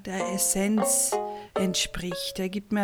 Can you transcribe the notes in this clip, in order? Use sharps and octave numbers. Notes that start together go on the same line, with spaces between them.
F3 A#3 C5
A#3 C4 C#5
G#3 F#4 G#4
A4 D5 D#5
C#5